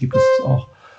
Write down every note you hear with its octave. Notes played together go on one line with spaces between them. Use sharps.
C5